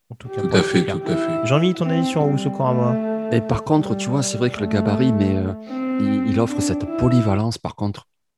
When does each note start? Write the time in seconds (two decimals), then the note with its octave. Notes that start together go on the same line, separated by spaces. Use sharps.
0.28 G4
1.05 E4
1.83 C4
2.22 G3
2.60 A3
3.77 G3
4.54 A3
5.70 C4
6.48 D4
6.87 E4